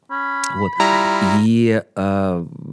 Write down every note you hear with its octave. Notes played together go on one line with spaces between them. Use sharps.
C#4 B5
G3 E4 F4 A#5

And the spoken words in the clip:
Вот. И э,